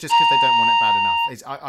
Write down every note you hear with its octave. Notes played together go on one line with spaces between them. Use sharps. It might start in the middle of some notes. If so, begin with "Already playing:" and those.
A#5